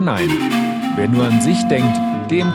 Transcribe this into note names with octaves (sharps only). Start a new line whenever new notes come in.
F4
D#4
C4
A#3
C4
A#3
C4
A#3
A#3